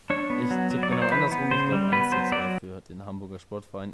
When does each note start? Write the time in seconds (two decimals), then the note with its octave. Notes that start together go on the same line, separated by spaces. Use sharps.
0.10 D4 C#5
0.30 B3
0.51 F#3
0.71 F#3
0.83 D5
0.91 D#4 C#5
1.02 C5
1.11 E3 B4
1.31 B3
1.51 C#3 C5
1.72 G3
1.92 B3 B4
2.12 F#3 C5
2.32 F#3 D5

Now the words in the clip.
Ich tippe genau andersrum. Ich glaube 1 zu 2 für den Hamburger Sportverein.